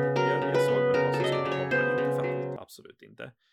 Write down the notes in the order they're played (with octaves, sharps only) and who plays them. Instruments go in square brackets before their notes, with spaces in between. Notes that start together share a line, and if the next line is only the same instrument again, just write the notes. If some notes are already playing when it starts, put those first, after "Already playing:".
Already playing: [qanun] C#3 B3
F#3 A#4
C#3
B4
B3
C#3 A#4
A4
F#3 D#5
D5
C#3
C#5
B3 C5
C#3
F#3